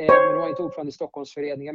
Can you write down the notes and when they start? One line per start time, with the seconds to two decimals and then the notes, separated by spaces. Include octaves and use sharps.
0.09 C5 C#5